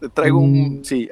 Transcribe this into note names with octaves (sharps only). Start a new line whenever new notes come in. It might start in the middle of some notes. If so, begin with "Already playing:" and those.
C#3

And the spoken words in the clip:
traigo un... Sí,